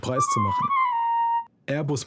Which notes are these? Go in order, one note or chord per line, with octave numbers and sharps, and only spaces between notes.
D6
C#6
C6
B5
D6
C#6
C6
B5
A#5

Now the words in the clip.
Preis zu machen. Airbus